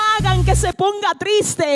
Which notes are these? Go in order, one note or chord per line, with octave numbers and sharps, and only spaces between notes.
B1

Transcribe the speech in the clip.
hagan que se ponga triste.